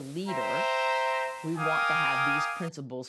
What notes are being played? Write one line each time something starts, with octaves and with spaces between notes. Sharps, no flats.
C5 E5 G5 A#5
A#4 F5 G5 G#5 D6 D#6